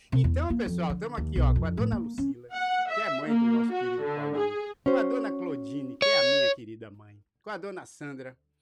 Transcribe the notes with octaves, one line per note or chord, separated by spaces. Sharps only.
C3
E2
A#3
F2
D3
D#2
B1
F2
A2
A#3
C#4
F#5
E5
A#3
F#4
D3
G#4
C#4 F#4 C5
C#5